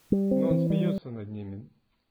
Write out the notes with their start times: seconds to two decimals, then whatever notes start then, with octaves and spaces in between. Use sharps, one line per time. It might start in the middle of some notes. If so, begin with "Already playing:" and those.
0.12 G3
0.31 C4
0.51 E3
0.70 G3